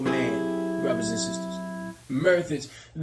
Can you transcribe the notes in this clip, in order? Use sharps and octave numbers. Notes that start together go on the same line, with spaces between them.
F#3 C4 E4 G4 G#4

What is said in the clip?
man, brothers and sisters. Mirth is,